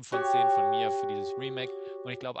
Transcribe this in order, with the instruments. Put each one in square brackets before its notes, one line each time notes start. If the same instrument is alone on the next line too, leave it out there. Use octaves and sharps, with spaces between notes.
[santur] F#4 G4 C#5